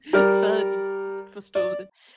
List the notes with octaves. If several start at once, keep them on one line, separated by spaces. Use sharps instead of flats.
G3 A#4 D5
D5